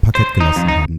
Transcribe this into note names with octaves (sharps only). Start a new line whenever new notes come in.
C5
D#4
F2
D#4